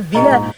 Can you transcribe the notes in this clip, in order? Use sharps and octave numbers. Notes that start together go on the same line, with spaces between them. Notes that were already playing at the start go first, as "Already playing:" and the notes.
A#2 D4 G#4 D#5 A#5
G#2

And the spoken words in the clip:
Wiele,